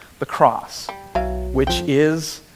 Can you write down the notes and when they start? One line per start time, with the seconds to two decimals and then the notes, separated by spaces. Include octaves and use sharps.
0.89 G3
1.15 B1 E3 F#3 F5
1.67 F2 F3 G5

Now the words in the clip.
the cross, which is